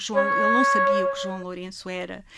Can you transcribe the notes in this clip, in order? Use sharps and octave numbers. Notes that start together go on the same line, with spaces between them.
C#5